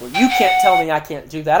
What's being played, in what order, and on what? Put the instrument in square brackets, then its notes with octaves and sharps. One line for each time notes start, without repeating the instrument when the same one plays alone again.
[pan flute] G5
F#5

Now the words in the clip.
Well, you can't tell me I can't do that.